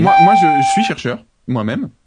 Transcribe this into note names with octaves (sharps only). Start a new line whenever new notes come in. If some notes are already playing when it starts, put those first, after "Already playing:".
G5